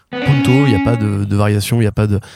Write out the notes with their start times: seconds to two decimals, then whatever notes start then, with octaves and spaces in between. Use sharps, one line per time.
0.13 B3
0.22 C#4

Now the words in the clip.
Punto il n'y a pas de, de variation il n'y a pas de,